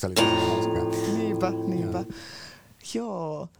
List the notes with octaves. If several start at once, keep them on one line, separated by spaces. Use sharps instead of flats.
F2 A2 A#5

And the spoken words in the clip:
Se oli tosi hauskaa. Niinpä, niinpä. Joo. Joo.